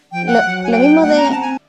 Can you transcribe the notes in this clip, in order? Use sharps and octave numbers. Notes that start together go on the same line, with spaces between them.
F3 G5
F#5
F#3
G#5
G5
A3 F#5
B3
C#4 A#5
C4 A5
G#5